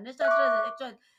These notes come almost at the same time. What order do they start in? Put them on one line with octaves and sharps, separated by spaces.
E5 F#6 C#6 D6